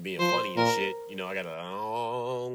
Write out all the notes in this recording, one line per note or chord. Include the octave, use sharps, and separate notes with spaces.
F3 C5
A#2 A#4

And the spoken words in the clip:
being funny and shit, you know I got a long